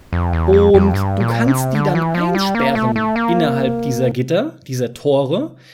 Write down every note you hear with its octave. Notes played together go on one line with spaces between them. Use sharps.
F2
E2
F2
F2
G2
A#2
C3
D3
E3
F3
G3
A#3
A3
A3
A#3